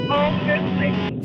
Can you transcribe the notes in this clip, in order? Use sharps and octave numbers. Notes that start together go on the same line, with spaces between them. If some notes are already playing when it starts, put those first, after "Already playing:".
Already playing: B4
F#2
F#2
F#3
G#4